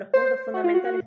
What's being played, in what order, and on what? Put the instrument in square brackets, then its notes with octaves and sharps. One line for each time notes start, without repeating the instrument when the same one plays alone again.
[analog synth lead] C5
F#4
F4
F#4
F#4